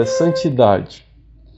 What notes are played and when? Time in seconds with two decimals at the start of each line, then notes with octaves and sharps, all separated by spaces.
0.01 C5